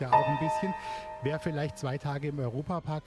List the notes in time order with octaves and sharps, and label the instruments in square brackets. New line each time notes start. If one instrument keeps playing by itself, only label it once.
[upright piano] D#5 A5 A#5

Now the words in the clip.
ja auch ein bisschen. Wer vielleicht zwei Tage im Europapark